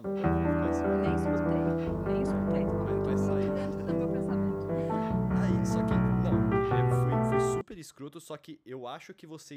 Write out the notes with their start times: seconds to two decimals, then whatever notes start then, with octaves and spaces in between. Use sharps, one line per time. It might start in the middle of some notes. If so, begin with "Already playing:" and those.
0.04 G3
0.24 E2
0.45 D4
0.65 E3
0.84 G3
1.06 E2
1.25 D4
1.46 E3
1.66 E3
1.86 G1
2.06 G3
2.27 G2
2.47 E3
2.67 G1
2.87 G3
3.07 G2
3.28 G3
3.48 G2
3.69 G2
3.88 E3
4.09 G3
4.28 G2
4.49 G2
4.69 E3
4.90 A3
5.10 B1
5.30 B1
5.50 A2
5.70 A3
5.91 B1
6.12 B1
6.32 A2
6.52 G4
6.71 B2
6.91 B2
7.12 A3
7.32 G4